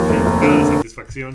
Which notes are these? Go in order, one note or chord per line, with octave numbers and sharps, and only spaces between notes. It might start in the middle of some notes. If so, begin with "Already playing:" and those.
Already playing: D#2 F3
F1
F1
D3